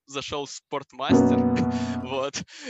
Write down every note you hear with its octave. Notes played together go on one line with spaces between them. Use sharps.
F#2 B2 A#3 B3